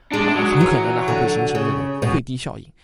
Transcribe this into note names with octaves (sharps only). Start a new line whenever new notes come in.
G#3 D4
F#3
E3
D3
C#3
B2